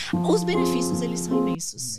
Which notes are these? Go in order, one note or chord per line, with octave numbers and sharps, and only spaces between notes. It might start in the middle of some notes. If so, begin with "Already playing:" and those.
F3
C4 F4 G#4
F3
C4 F4 G#4